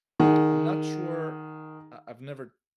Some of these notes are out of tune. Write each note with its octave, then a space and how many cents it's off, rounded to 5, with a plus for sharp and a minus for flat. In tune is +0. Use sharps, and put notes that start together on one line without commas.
D#3 +0 G#4 +0 F#5 +30